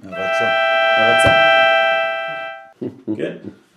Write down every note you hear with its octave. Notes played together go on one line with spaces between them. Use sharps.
E5 G5